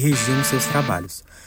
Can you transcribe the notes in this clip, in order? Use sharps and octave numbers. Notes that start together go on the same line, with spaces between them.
D#2 A3 D5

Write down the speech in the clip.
regiam seus trabalhos.